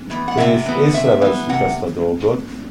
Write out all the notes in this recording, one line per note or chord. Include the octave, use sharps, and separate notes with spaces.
E3 B3
F#5
C3 E5
E3 B3
C3 E5
E3 B3
C3 F#5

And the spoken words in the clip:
és észrevezzük ezt a dolgot,